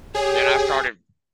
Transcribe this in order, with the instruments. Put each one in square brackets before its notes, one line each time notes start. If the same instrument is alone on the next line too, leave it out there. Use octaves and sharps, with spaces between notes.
[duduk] G4 [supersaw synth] G#4 [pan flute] C#5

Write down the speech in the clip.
then I started.